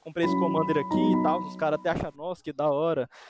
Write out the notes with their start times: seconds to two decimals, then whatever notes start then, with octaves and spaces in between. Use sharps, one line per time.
0.23 F#3 C#4 E4 B5
0.57 B5
0.91 F#3 B3 D#4 A#5
1.13 B5